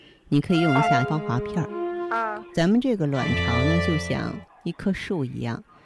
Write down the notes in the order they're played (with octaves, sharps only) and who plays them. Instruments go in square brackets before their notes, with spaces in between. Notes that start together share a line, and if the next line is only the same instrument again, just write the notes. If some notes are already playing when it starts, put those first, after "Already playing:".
[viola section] F5
G#3
F4
[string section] F2 D5 E5 B6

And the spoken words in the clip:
你可以用一下芳华片儿。啊，咱们这个卵巢呢，就像一棵树一样，